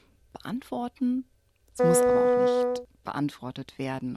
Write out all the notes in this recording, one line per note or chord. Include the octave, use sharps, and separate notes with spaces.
B3